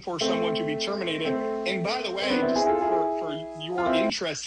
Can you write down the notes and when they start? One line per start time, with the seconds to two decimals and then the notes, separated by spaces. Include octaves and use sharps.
0.21 A3 C4
1.25 A3 C4
2.22 C4
2.30 B3 D4
2.42 C4 E4
2.55 E4 G#4
2.68 F4 A4
2.81 E4 G#4
3.78 F4
3.86 C4 E4